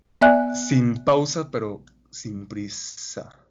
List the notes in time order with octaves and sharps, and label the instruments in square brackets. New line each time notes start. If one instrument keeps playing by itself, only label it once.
[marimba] B3 D5 E5 G#5 F#6